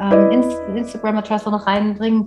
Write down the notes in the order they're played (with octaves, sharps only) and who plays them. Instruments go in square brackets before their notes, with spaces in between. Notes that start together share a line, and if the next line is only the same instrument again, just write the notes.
[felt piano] E4 B4 D5 D#5